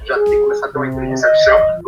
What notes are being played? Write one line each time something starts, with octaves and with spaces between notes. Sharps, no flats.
G#4
C3
D#5